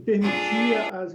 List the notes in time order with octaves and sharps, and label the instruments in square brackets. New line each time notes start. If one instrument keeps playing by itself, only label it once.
[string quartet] D4 F4 G#4 A4